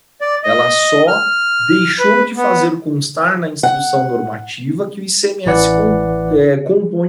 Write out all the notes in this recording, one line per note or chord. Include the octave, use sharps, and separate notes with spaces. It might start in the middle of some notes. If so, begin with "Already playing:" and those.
D5
D#5
F6
B4
B3
F#5
A1 E3 E4 D5 F#5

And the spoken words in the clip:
Ela só deixou de fazer constar na instrução normativa que o ICMS com, é, compõe